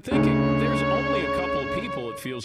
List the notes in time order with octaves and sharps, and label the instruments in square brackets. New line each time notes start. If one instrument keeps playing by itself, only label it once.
[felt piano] D2 C#3 D#4 [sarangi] C#5